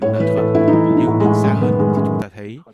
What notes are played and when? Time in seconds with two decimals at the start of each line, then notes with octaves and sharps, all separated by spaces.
0.02 A2 C#5
0.20 E3 B4
0.37 A2 A4
0.55 A2 E4
0.68 D#4
0.73 E3 E4
0.91 E3
0.97 D#4
1.08 A2
1.20 G#3
1.26 A2
1.44 F#2 G#3
1.61 D#3 B3
1.79 D#3 G#3
1.96 F#2 G#3